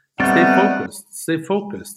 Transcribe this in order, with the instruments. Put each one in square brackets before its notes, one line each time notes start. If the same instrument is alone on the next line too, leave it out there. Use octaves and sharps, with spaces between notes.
[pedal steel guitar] G3 B3 [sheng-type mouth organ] A3 D4 D#4 [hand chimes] C4 A6 [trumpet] F#5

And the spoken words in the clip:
stay focused stay focused.